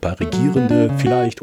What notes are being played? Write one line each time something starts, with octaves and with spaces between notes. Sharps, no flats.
A3
F#3
B3
D4
C#3
F#4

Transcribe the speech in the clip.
paar Regierende vielleicht